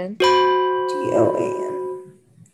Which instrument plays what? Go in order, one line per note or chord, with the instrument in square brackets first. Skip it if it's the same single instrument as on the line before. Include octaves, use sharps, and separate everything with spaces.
[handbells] F#4 C5 B5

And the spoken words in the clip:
N. D O A N.